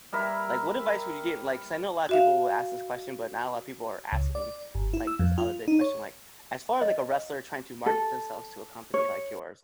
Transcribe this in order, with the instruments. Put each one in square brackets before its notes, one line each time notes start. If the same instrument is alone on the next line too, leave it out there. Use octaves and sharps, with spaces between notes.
[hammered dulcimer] G3 E4 A#4 E5
[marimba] F#4 E5 F5
[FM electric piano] C#2
D5
G1
E4
E6
F2
F4
D#4
C#5
[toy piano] D#5
[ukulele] A4
C#5